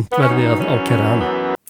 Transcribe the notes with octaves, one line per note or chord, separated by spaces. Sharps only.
B3
C#4
F#2 E3 D#4
C#4
C#4
B3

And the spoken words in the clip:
undverði að ákjæra hann.